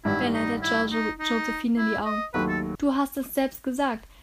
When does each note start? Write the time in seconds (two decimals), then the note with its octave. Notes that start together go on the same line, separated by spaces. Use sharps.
0.04 A1 G2 D#3 G3 E4
0.33 D#4
0.63 E4
0.91 D#4
1.19 D#4
1.77 E4
2.05 D#5
2.33 D#2 D#3 F#3 A3 B4
2.49 A4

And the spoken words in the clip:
Bernadette jo Josephine in die Augen. Du hast es selbst gesagt.